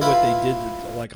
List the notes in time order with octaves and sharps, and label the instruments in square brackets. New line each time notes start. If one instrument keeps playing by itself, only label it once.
[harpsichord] E4 F4 B4